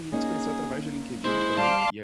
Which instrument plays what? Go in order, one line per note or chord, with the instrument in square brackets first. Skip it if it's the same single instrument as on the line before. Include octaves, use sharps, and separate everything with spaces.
[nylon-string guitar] A#3 C#4 D#4 [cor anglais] G#4
[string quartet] G#3 [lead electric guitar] E4 [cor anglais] C5
[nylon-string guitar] G3 [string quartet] F5 C6 D6 [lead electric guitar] A5